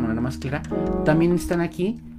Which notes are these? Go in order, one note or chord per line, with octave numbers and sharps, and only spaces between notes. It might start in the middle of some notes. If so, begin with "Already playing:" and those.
E3 F#3 G#3 D#4 G#4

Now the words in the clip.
manera más clara, también están aquí,